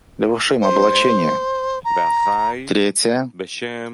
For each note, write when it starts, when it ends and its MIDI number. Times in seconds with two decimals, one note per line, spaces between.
0.61 1.79 72
1.85 2.50 82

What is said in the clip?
Левушим облачение. Третье—